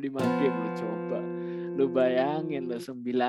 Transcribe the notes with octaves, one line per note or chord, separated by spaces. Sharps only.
F3 B3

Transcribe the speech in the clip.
5 game lo coba. Lu bayangin lo 9